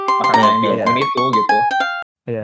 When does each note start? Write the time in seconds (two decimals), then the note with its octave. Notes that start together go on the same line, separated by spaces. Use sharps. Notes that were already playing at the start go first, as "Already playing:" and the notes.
Already playing: G4
0.08 C6
0.24 C6
0.34 A#5
0.43 C6
0.86 C6
1.01 C#6
1.17 C#6
1.33 C6
1.49 G#5
1.71 G5
1.80 F5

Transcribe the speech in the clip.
makanya Hmm, yang diomongin itu gitu Iya.